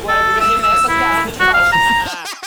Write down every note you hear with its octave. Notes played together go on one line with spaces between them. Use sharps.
A4
E6
E6
E4
F#4
F5
A#5